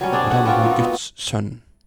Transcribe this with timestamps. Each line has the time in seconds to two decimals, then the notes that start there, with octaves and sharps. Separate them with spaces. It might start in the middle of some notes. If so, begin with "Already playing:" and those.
0.01 F#3 G3 C#4
0.12 C4 D4 G#4 D5
0.30 F#4 G4 F#5
0.45 B3 C4 F4 F#4
0.63 A#2 D#4
0.79 B3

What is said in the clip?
og dermed var Guds sønn,